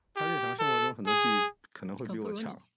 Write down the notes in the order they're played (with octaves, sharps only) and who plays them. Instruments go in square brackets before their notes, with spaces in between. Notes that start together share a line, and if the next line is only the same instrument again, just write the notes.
[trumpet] G4
A4
G#4